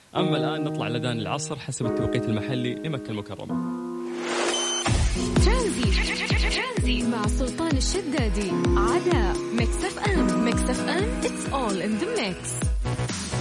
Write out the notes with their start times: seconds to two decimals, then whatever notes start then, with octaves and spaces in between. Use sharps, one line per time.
0.15 D#3 A#3 D#4 F#4
1.83 G#3 D#4 F#4
3.49 F3 B3 F4
5.15 F#3 B3 F4 G#4
6.82 B2 G#3 B3
8.48 C#3 F3 B3 F4
10.15 F#3 B3 D#4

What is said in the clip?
أما الآن نطلع لأذان العصر حسب التوقيت المحلي لمكة المكرمة. ترانزي مع سلطان الشدادي على Mix FM. Mix FM it's all in the mix.